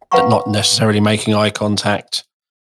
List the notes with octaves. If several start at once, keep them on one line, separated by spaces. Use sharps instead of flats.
B4 F5 F#5 A#5 B5 C#6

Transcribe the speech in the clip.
not necessarily making eye contact,